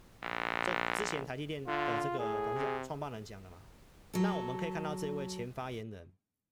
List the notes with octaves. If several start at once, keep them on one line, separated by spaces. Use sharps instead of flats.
A#1
D3 F4
A2 G#4
C3
F#3 A4